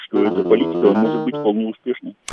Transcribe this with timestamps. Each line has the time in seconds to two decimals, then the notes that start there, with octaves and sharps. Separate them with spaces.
0.15 B2
0.24 A2
0.30 F2
0.34 F#2
0.44 F2
0.59 E2
0.74 F2
0.84 F#2
0.94 A2
1.03 D#3
1.33 D3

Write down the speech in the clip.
что эта политика может быть вполне успешной.